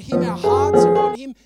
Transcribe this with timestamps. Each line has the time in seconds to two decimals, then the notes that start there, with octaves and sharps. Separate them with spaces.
0.12 F3
0.43 F#2 G#4
0.73 F3 G#4
0.95 G#4